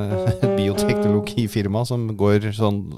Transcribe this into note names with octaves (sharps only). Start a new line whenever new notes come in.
F#3
G3
G#3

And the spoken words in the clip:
et bioteknologifirma som går sånn